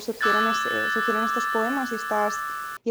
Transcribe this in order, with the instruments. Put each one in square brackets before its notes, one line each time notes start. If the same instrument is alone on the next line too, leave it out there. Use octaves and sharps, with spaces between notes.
[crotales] D6 E6 F#6 G#6 A6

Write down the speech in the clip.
surgieron, ese, surgieron estos poemas y estas, y